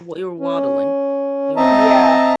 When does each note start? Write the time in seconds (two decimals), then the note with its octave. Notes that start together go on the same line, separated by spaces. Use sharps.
0.40 C#4
1.57 C4 D#5 E5 A5 A#5